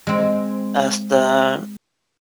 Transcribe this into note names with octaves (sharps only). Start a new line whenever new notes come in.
G#3 C4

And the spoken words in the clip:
Hasta,